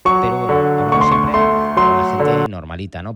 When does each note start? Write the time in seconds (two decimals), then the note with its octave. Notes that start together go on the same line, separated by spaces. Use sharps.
0.05 F#3 C#6
0.49 D3
0.92 D2 C#6
1.01 C6
1.12 C#6
1.34 A3 C6
1.77 F#3 C6
2.20 D3